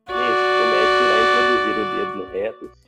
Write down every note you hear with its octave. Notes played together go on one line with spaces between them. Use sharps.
F#4 D5